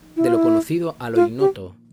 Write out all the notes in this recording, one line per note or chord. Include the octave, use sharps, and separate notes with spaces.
E4
F4
E4
F4
G4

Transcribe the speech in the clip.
de lo conocido a lo ignoto,